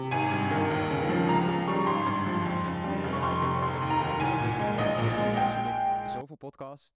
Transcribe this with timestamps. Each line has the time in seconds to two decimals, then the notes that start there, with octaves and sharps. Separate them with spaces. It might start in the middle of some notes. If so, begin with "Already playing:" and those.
Already playing: C3
0.11 G#1 G#5
0.31 G2
0.51 D#3
0.70 D#2
0.90 C#3
1.09 F3
1.28 C#2 A#5
1.48 C#3
1.68 G3 C#6
1.87 G#1 C6
2.06 G2
2.26 F3
2.45 F2
2.65 C#3
2.84 G3
3.04 F1
3.13 C#6
3.23 F2 C6
3.32 C#6
3.42 C3
3.62 F1 C6
3.82 D#2
3.90 A#5
4.01 D#3
4.20 C2 G#5
4.40 A#2
4.59 G#3
4.78 A#1 D#5
4.98 A#2
5.18 G#3
5.37 G5